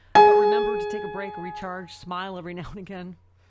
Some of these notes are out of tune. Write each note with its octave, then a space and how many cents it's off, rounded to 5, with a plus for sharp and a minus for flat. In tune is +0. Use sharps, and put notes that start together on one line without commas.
G#4 +0 G#5 +20